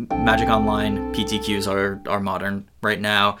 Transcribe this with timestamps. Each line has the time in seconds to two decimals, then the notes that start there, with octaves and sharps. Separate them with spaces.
0.10 B1 C4 D4 A4 G5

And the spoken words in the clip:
Magic Online, PTQs are are modern right now.